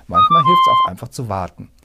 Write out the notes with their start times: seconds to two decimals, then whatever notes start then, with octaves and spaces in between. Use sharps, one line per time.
0.15 D#6
0.30 D6
0.44 C6